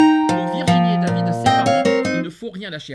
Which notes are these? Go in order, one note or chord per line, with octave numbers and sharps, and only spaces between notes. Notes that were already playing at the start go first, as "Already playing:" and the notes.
Already playing: D#4 G5 A#5
F3
F3
A#2
C4 D#5 G5
C#5 F5
C4 A#4 C#5
D#4